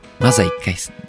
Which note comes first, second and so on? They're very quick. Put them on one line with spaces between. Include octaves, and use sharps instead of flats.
B4 G#5 D6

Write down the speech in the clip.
まずは1回です。